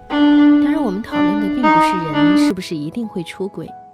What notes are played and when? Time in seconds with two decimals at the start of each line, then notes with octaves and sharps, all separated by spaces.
0.10 D4
1.12 D4
1.63 D#4
2.14 D4